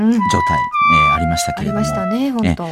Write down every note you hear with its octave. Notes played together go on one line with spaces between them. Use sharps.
B5
D6
F5
E5